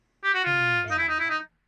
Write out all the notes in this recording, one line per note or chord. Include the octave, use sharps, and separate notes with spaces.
G4
F#4
F4
D#4
E4
D#4
E4
D#4